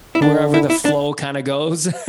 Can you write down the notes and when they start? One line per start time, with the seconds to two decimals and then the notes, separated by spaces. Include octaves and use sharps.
0.15 E4
0.22 D3 D4
0.54 E4
0.70 E4
0.85 D4